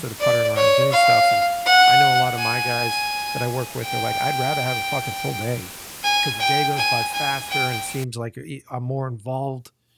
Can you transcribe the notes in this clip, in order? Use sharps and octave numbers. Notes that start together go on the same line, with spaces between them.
D5
C#5
F5
F#5
G#5
G5
G#5
G5
G#5
G#5
G5